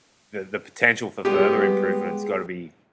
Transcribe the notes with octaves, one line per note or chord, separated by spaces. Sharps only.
G3 G#3 B3 G4